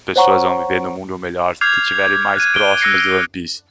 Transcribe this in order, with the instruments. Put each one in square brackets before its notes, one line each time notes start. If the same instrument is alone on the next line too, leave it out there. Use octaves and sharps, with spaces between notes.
[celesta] C5 C#5 F#5 A#5 C#6
[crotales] D6 F6 G6 G#6 C7 F7
F#6 G#6 D#7
D7 G7
E6 F#6 A#6 C7 C#7